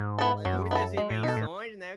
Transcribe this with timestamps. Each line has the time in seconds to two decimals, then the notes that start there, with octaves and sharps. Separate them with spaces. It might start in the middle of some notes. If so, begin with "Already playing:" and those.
Already playing: G#2
0.18 B3 E4 A4
0.45 F#2 F#3
0.71 B3 E4 A4
0.97 G#3
1.10 A2
1.23 B2 D#4 A4
1.37 A2